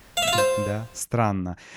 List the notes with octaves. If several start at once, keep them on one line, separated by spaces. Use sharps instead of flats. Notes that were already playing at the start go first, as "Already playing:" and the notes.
F5
E5
F5
F4
C5